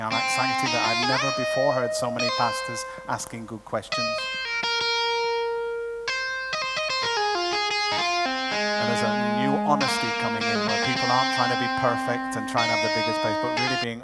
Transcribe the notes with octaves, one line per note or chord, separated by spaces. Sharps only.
C4
D#4
F4
G#4
D#5
D#5
C5
D#5
C5
A#4
A#4
A#4
C5
D#5
C5
D#5
C5
A#4
G#4
F4
G#4
G#4
D#4
F4
C4
G#3
C4
A#3
A#3
G#3
A#3
C4
C4
D#4
G#4
F4